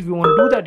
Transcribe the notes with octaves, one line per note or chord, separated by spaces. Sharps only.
A#4 D#6
C#5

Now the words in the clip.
If you want to do that,